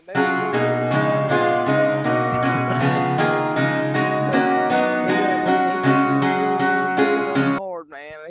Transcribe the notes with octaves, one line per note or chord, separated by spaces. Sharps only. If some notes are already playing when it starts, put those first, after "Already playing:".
F#3 C#4 F4 G#4
B2 A#3 D#4 G#4
C#3 F3 G#3 D#4
A#2 G#3 B3 F4 G#4
C#3 G#3 D#4
B2 A#3 D#4 F#4
B2 G#3 C#4
C#3 F3 B3 F4 G#4
D#3 A#3 F4 G#4
C#3 F3 G#3 D#4
C#3 G#3 D#4 F#4
D#3 A#3 C#4 F#4
F#3 B3 D#4
F3 G#3 D#4 F#4
F#3 C#4 F#4
C#3 G#3 C#4 F#4
F#3 C#4 G#4
F#3 C#4 F#4
G#3 C#4 F4 G#4
C#3 F3 G#3 C#4